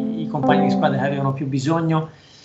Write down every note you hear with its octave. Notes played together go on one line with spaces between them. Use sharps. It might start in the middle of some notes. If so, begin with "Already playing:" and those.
Already playing: A3 C4
C4
G3 B3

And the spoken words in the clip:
i compagni di squadra che avevano più bisogno.